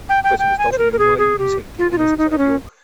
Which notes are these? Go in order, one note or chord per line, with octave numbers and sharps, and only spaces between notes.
G5
G5
G5
G#5
C5
A#4
A#4
G#4
G#4
G4
F4
F4
D#4
D#4
D#4
C#4